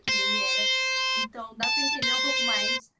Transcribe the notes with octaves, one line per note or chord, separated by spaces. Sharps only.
C5
A5
C5